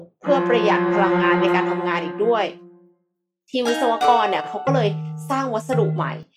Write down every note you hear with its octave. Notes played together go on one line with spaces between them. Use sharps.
F3 F#3
D#4 F5 G#5
A4 D5 F#5
D#3
D#3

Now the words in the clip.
เพื่อประหยัดพลังงานในการทำงานอีกด้วยทีมวิศวกรเนี่ยเขาก็เลยสร้างวัสดุใหม่